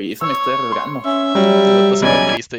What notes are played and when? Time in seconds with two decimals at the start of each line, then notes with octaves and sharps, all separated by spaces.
0.21 C#5 E6
0.72 C6
1.05 C#4 E5
1.35 F#3 G3
2.02 B1 C#3 F#3 D5 G#5